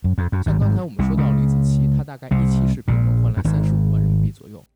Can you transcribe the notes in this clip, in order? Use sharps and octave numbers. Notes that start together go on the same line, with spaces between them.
F#2
F2
F#2
G#1 G#2
G#1 G#2
C2 C3
C#2 C#3
C2 C3
A#1 A#2
F#2
G#1 G#2